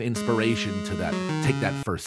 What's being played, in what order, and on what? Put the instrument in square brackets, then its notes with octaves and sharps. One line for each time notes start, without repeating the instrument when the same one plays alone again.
[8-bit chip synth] G#3
F#3
D#3
C#3